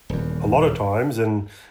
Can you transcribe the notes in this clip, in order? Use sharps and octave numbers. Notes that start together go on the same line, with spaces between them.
D#1 E2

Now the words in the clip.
a lot of times, and